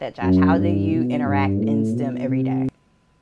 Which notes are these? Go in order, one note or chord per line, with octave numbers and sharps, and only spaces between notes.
F#2
G2
B2
G2
A2
B2
C3